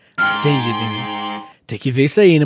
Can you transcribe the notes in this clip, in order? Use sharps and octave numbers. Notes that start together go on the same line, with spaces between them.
F2 G#2 G5 C6 F6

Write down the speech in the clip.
Entendi, entendi. Tem que ver isso aí, né?